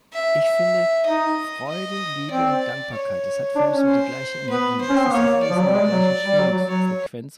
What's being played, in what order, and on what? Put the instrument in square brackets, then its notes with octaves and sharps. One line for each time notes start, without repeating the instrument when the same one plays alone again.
[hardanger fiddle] E5
E5
[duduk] D#4 [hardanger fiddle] D#5
[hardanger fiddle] D#5
[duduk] C4 [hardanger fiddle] D5
[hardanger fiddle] C#5
[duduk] D4
C#4
[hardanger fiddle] C5
[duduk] B3 [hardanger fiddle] B4
[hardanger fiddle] C5
[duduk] C#4
C4
B3
[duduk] A#3 [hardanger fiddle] C#5
[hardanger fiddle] D5
[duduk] F3
F#3
G3
G#3
F#3
G3
F#3
F#3
[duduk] F#3 [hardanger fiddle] C#5